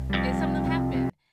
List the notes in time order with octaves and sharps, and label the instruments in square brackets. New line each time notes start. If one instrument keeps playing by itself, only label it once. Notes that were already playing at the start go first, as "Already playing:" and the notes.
Already playing: [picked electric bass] C2
[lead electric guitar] F2 [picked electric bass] G3
[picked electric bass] C2
C3
C3